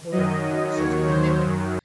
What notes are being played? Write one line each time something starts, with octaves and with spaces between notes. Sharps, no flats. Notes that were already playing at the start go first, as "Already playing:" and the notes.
F#2 D#3 F#3 D#5
D#2 D#3 F#3 C#5
C5
F#2 D#3 F#3